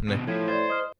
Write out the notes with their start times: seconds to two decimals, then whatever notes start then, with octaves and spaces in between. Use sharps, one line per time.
0.09 B2 D3
0.28 A2 F3 G#6 B6
0.48 C5 D5 G#6 A6
0.68 D#5 D#6 F6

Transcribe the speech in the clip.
niin.